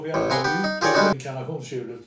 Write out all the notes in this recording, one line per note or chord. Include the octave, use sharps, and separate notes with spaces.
A1 A2
C3 B3 G#5 A#5 C6
B3 G4
D#4
F4 G4 G#4 A#4 C#5 D5
G3 G#3 B3 D4 D#4 F#4